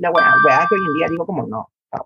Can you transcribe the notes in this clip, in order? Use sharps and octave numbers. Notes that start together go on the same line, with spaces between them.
D6 G6